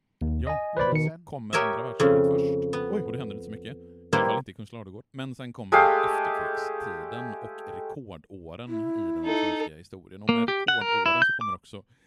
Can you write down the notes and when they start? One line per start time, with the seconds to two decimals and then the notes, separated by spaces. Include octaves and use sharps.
0.22 D#2
0.47 D#5 G#5
0.77 B4 C5 D5 B5
0.92 D#3 C#7
1.53 G4 A#4 C#5 D#5 E5
2.00 F2 C#3 C#4
2.73 B3
4.13 G3 A#3 E4 B4 C5
5.72 G#3 A3 G4 F5
8.68 E4
9.24 D#4 A4
10.29 A#3
10.48 G4
10.68 F#5
10.81 A#4
11.06 E4
11.22 G6
11.41 D6